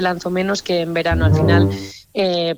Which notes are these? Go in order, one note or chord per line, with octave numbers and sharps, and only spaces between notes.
E2
G2
D#3
G2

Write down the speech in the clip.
lanzo menos que en verano. Al final, eh,